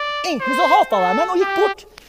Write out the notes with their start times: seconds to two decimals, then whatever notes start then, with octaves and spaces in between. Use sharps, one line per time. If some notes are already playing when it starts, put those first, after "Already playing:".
Already playing: D5
0.41 C5
0.92 A4
1.41 G4